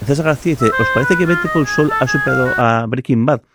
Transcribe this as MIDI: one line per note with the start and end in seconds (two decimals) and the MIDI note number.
0.61 0.68 76
0.72 0.98 72
1.02 1.19 71
1.25 1.40 65
1.45 1.59 75
1.65 1.81 68
1.90 2.00 69
2.07 2.24 68
2.27 2.45 77
2.46 2.59 66